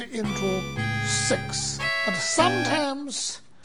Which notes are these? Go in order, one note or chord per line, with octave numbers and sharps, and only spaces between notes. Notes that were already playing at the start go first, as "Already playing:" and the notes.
C#2 B3 D6
A2 G#4 G5
C#5 E5
A#2 B3 D4 F5 G5 G#5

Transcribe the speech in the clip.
into six. But sometimes